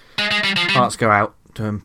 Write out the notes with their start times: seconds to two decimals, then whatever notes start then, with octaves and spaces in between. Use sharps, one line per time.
0.19 G#3
0.31 G#3
0.44 G3
0.56 F3
0.69 G3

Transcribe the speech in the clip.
hearts go out to him.